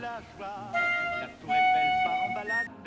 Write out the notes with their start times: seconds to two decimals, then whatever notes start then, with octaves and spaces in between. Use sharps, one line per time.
0.73 F5
1.48 F#5
2.47 A#6